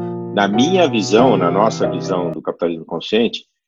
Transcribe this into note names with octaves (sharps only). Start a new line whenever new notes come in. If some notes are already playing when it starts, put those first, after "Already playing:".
Already playing: A#2 F3
B2 F#5
C3 E3 F5
C3 E3 D#5
D5